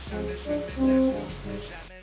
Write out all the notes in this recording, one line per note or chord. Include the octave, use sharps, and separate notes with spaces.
C3 F3 G#3
G#2 F3 G#3 D4
G2 F3 G#3 C4
G2 D3 F3 G#3
G#2 G3